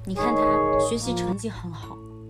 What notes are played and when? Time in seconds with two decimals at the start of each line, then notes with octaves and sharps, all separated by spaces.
0.16 D#3 G#3 D#4 G#4 C#5
1.00 F3 A#3